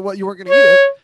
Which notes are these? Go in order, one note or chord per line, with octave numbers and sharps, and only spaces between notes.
C#5